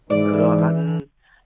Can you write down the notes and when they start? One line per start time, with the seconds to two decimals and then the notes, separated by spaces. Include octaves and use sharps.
0.10 G#2 E3 D5